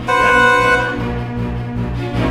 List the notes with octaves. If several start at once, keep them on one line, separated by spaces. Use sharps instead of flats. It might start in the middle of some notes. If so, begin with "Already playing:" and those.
B4 C5 F#5